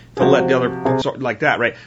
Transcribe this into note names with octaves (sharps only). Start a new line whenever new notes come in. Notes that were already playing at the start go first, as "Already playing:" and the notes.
G#4
C3 F3 F#4
C3 G#4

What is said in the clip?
to let the other like that, right?